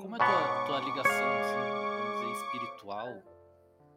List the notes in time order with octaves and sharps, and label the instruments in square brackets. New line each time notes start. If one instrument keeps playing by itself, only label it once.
[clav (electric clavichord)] G#2 B2 B3 [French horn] C#5 [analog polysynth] C#6 D6
[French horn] G#3 [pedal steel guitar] C#5 F5